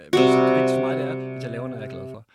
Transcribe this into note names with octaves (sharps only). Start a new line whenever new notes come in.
C3 G3 F#4